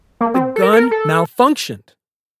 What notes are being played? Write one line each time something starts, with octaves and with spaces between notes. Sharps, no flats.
A#3
C4
A4
A#4
A4
A#4
A4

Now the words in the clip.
the gun malfunctioned.